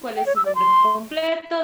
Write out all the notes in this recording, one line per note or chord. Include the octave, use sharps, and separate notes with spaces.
G5
C#5
E6
D5
C6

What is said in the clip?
¿Cuál es su nombre completo?